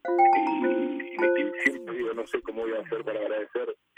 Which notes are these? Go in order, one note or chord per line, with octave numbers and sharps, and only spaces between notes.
F4 C5 F5
G5
A5
A#5
F4 C5
F4 C5 A5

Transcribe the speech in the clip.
Y, y, siempre digo, no sé cómo voy a hacer para agradecer